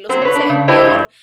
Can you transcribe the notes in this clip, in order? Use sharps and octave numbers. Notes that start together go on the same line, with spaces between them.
F#3 C4 C5
B4 C#5
D4
C#3
D4 E4 G4 C5 C#5 D#5
G2 F3